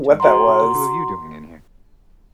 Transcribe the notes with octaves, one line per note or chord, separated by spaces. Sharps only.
F#4 F#5 A#5 C6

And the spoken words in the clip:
what John. that What are was. two of you doing in here?